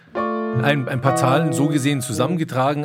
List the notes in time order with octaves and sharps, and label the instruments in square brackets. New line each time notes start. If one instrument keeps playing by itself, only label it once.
[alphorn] A3 [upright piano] F4 D5 C#6
[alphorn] E3 [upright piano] D#5 F#5 C#6
[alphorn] D#3